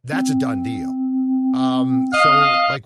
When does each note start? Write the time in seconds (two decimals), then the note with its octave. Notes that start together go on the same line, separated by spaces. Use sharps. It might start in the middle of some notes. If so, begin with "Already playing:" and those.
0.12 C4
2.13 D#5 F5